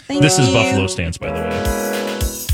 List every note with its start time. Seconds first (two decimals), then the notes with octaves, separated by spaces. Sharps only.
0.14 F#3
1.22 B2 G#3 A#3 C#4 E4 B4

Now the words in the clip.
Thank this is. Buffalo Stance, by the way.